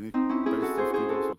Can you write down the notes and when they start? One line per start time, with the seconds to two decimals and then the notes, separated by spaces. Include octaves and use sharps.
0.14 C4 D#4
0.29 C#4 E4
0.46 E4 G#4
0.62 F#4 A4
0.78 G#4 C5
0.94 G#4 C5
1.09 F#4 A4